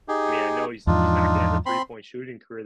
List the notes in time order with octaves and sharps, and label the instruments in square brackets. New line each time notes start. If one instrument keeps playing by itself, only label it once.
[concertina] D#4 G4 G#4
[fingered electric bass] E2 G#2 F3 [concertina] D4 D#4 F4
[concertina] C4 B5 C6